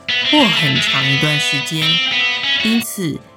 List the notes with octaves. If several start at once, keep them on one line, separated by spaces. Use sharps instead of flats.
B3
C4
A#3
A3
G#3
A3
B3
C4
B3
C#4
F#4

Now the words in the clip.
或很长一段时间，因此